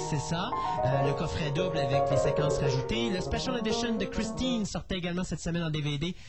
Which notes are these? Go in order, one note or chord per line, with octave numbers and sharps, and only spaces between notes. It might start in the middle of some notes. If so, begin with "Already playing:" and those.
Already playing: D#3 F#5 A5 A#5
A5 C6
F#5 A#5
D#5 F#5
C#5 F5
C#3 A#4
C3
C#3 A#4 C#5
D#3 C#5 F5
C#3 C#5 F5
C#5
C#3 C5 D#5
A#4 C#5
C#3 A4 C5
A4
C3 A#4
A#2
C3
C#3
D#3
F#3
A3
A#3 A#4
A3
C4
F#3
A3
D#3
F3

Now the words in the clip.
C'est ça. Euh, le coffret double avec les séquences rajoutées. Le Special Edition de Christine sortait également cette semaine en DVD.